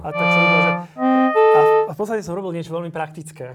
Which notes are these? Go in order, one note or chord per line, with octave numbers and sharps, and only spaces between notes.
F3 D5
C4 D#5
A4